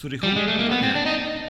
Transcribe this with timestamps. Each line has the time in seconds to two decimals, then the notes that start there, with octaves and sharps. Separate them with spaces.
0.23 G3
0.36 G#3
0.48 A3
0.59 A#3
0.71 B3
0.83 C4
0.95 D4
1.06 D#4